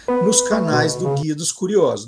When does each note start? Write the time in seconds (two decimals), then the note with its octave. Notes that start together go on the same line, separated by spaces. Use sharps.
0.08 B3 B4
0.51 A3
0.72 B2
1.04 C#3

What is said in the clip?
nos canais do Guia dos Curiosos.